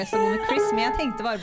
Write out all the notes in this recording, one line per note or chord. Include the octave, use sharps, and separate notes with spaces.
A4
G#4